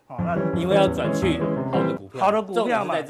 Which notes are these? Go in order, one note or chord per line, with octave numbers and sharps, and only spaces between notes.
F2
E3 G3 C#4
F2
E3 G3 C#4
E2
E3 G#3 C#4
E2
E3 G#3 C#4
C3
E3 G3 C4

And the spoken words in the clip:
好，那因为要转去好的股票，好的股票嘛，